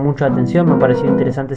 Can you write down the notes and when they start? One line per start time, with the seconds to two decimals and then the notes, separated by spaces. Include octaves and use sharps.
0.28 E3 G3 B3
0.67 F3 G#3 C4 A#4
0.80 B4
0.94 A#4
1.07 F3 G#3 C4 B4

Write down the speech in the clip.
mucho la atención, me ha parecido interesante